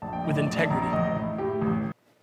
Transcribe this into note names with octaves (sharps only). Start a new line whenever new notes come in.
A#1 A5
G5
A2 D#5
D5
A#1 D5
A5
A#1 A#5
A#5
A1 D#5
A2
A2 G4
A1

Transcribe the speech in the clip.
with integrity.